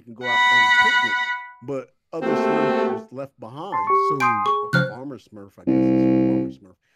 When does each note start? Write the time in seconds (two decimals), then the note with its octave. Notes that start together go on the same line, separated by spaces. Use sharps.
0.25 F#5 B5
2.22 A3 A#3 C4 F#4 G4
3.72 A5 C6
3.87 G4 C#6
4.20 G#5 C6 D#6 G6 D7
4.46 G#4 C#6
4.73 C#3 F3 C5 F6 F#6
5.67 C2